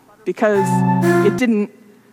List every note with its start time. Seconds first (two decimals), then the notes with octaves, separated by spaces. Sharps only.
0.55 C3 F#3 A5
1.01 F4